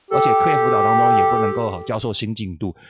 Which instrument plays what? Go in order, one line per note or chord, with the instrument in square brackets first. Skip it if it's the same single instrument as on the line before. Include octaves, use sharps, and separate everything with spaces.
[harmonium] G4 [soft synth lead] A4